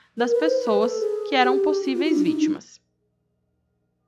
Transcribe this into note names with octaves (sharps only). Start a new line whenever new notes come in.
A#4
B4
C5
B4
A4
G#4
G4
F#4
F4
E4
D4
D#4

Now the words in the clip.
das pessoas que eram possíveis vítimas.